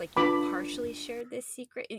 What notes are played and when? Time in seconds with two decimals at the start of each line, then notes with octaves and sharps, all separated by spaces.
0.17 D4 F4 B4 B5 D6